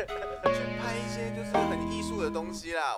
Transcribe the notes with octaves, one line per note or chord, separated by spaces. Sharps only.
G#4 E5 F#5 D#6
A#2 G#3 C#5 D5
E2 A#3 D#4 E4 G4 C6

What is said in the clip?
去拍一些就是很艺术的东西啦！